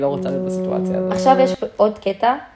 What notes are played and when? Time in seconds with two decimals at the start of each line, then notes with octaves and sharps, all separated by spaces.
0.10 F#3
0.72 F#3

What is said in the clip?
לא רוצה להיות בסיטואציה הזאת. עכשיו יש עוד קטע,